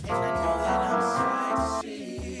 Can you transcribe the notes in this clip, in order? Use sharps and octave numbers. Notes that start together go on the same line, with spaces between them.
F3 A#3 E5 B5
E3
F#3 A3 B3
F#3 A#3 E4
B3 C4 G4
A3 C4